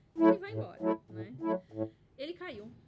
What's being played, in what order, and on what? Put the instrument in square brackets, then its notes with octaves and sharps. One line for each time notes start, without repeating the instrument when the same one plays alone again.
[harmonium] F#3 A3 E4
A2
F#3 A3 E4
A2
F#3 A3 E4
A2